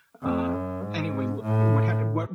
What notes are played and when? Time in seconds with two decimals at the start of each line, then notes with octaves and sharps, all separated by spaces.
0.24 F2
0.53 F#2
0.83 G#2
1.43 A2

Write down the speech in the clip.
uh, anyway, what had what